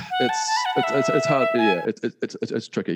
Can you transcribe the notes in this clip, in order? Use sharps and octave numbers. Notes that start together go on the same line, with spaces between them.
F#5
A5
A5
B5
F#5
F#5
E5
G#5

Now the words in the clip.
it's, it's it's hard. Yeah, it's it's it's tricky.